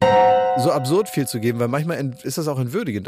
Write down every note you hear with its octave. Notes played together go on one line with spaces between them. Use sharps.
C5 E5 F#5 A#5